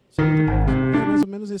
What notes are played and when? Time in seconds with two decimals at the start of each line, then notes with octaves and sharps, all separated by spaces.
0.19 D#3
0.47 G#1
0.68 C3
0.94 D4